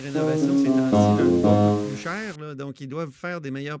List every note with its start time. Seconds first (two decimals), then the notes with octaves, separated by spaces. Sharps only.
0.15 D#3
0.41 C#3
0.66 C3
0.93 G#2
1.18 F2
1.44 G#2